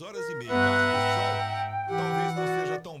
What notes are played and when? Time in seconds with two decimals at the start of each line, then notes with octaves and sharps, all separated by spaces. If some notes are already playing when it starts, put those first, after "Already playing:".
0.14 A#4
0.48 G2 B3 B4 E5 F#5 A#5 F#6
0.94 G#2 G5
1.89 E3 G4 F#5
2.36 F#4 D5